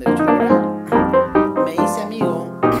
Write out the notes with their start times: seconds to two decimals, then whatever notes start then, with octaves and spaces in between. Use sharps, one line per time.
0.06 F2 D3 F3 A#3
0.19 D#4
0.28 A#3 D4
0.40 A#3
0.49 G#2 F3 G#3 C4
0.92 F2 D#3 G3 A#3
1.13 C4
1.35 G#2 G3 D#4 G4
1.56 C4 D#4
1.77 G2 F3 G#3 D4 F4
2.21 C3 F3 G#3
2.63 A#2 D#4 G4